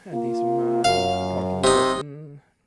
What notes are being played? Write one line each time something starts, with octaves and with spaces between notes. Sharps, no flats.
A#3 F4
F#2 F5
C3 D#4